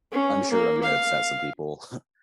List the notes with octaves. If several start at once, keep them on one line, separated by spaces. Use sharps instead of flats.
C#4
A#3
F5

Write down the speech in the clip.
i'm sure i'm going to upset some people